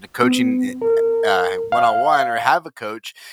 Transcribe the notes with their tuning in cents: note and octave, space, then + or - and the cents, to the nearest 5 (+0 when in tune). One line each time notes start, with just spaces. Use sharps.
B3 +45
A#4 -30
F5 +5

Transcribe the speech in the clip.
the coaching it, uh, one-on-one or have a coach